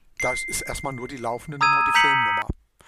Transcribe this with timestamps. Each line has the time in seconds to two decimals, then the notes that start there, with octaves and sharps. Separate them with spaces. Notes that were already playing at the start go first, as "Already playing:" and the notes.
0.20 C7
1.61 A#5 D#6 E6 G#6 D#7
1.95 A#5 G6 B6 C#7 F#7